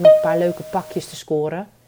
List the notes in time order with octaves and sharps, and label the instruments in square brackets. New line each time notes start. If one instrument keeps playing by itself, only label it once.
[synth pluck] D#5